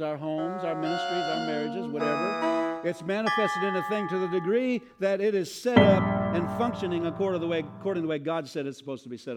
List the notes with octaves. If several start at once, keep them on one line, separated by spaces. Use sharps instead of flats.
F#3
F5 F#6
A#3
E3 D#6
E4
G#5 D6 G#6 A6 B6 G7
A#1 G2 B6 G7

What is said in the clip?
our homes, our ministries, our marriages, whatever. It's manifested in a thing to the degree that it is set up and functioning according to the way, according to the way God said it's supposed to be set